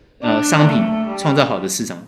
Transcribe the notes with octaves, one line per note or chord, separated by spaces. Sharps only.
D4
A3
G3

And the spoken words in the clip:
呃商品创造好的市场？